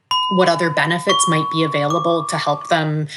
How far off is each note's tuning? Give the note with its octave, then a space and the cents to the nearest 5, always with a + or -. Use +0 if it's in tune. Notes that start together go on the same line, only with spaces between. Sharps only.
B5 +40
C#6 +25
D6 +10